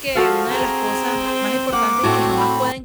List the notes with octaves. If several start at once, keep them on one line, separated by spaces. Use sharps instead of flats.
F3 F#4 A4 F5
C4 G#4 A#5
C5
A#3 F#5 D6
A2 A3 C4 F#4
B5